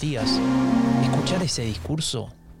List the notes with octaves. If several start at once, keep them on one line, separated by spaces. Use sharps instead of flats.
C3 G3 A#3 C4 C#4 F4
A#3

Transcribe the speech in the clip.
días, escuchar ese discurso